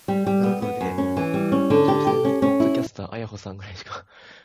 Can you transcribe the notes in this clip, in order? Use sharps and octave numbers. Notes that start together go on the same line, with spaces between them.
G3
G3
B3
B3
F#2
C#4
E3
G3
C#4
D3
G4
G4
C#4
C#4
E4